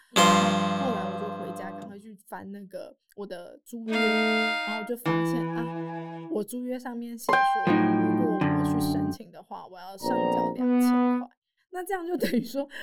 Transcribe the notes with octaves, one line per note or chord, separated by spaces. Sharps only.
G2 F3 C6
A3 D#4 F5
E3
G5 C6
A2 F3 F#3 D#4
F#2 D3
A#1 F2 B3 C4 D5 A#5
B3